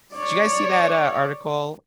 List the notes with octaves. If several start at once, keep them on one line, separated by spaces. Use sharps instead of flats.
C#5 D5